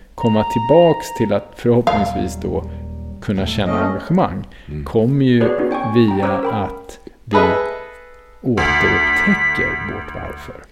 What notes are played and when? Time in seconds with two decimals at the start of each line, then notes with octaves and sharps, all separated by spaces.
0.19 A#5
1.87 D#1 F#3 G3 F5
3.36 D#1 A1 A3
3.66 A3 A#3 C#4 D#5
5.40 B3 F#4 G#4 B4 C#5 D5
5.58 B3 C#4 D#4 F#4
5.71 C#5 G5 G#5 C#6
6.08 G5 A#5
6.22 C#4 C5 C#5 A#5 D6 E6
6.43 A#4 G5 B5
7.33 G#4 A4 B4 D#5 E5
8.57 D2 B6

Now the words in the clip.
komma tillbaks till att förhoppningsvis då kunna känna engagemang, Mm. kommer ju via att vi återupptäcker vårt varför.